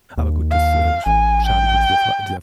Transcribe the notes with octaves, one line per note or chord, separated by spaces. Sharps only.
D#2
F5
A1 G#5
G5